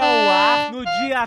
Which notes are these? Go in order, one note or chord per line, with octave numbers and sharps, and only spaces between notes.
D4
F5